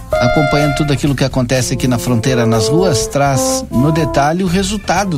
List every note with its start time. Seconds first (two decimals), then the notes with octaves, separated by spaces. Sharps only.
0.13 D#5 F5
1.58 F3
2.23 A3
3.33 C4
3.72 E4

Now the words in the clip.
acompanhando tudo aquilo que acontece aqui na fronteira, nas ruas, traz no detalhe o resultado